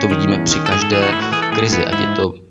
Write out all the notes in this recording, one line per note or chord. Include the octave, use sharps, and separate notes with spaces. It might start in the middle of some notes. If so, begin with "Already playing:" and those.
Already playing: C#4
D#3
E2
D#3
A4
G#2 G#4
A4
E3 G#4
F#4
D#4
A2 E4
F#4
E3 G#4
A4
A2 G#4
E3 B3
G#2 E4